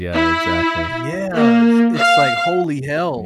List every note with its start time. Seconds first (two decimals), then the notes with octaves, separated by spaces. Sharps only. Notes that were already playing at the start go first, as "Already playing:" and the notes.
0.15 E4
1.35 A#3
1.98 F5